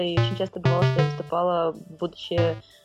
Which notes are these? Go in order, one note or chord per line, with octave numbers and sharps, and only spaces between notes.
A#2
C3
C3
D3
A2